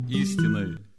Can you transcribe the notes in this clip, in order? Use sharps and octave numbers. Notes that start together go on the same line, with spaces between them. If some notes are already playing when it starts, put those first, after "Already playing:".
Already playing: B2
G3
E3 F#6